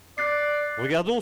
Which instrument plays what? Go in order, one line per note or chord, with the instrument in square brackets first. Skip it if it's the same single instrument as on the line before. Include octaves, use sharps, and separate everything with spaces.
[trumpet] D5 [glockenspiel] F#6 A6 C7